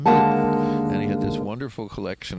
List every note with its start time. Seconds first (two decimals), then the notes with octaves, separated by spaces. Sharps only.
0.06 D#2 D3 G#3 A#3 F#5 A5